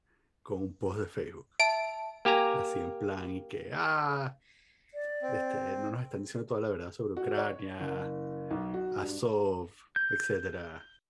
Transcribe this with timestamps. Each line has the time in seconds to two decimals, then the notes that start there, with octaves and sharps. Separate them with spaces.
1.60 E5 A5 D7
2.25 A#3 G4 G#5 A#5
4.94 D5
5.22 C4
7.17 F#4
7.37 C#5
7.80 F#1
8.51 B1
8.74 F#4
9.01 G2
9.96 G6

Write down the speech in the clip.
con un post de Facebook así en plan y que, ah, este, no nos están diciendo toda la verdad sobre Ucrania, Azov, etcétera,